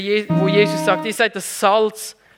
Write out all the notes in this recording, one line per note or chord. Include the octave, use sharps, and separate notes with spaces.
E3 C#4 D#4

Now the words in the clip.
wo Jesus sagt, ihr seid das Salz